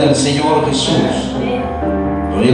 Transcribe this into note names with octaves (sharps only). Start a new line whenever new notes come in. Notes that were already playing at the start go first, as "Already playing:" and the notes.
Already playing: F2 D#3 B3 D#4
F2
D#3 B3 D#4
C2
B2 G#3 C4
C2
B2 G#3 C4
D#2
D#3 G3 D4 G4
D#2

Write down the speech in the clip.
en el Señor Jesús. Gloria